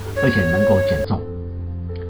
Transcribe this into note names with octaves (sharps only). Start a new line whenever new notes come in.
C#5